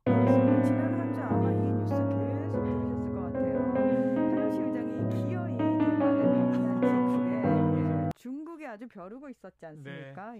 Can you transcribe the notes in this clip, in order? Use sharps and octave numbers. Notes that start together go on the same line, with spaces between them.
A2 F#3 A#3 B3
C4
D4
G#2 F3 A#3
C#4
E2 B2 G#3 B3
C4
B3
B2 G#3 B3 C4
D#4
D#4
A2 F#3 B3
D#4
D4
C#4
B2 F#3 B3
B3
G2 D#3 G3 B3